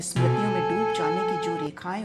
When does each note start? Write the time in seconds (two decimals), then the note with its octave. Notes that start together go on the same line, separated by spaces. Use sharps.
0.16 B2 A4 G#5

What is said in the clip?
स्मृतियों में डूब जाने की जो रेखाएँ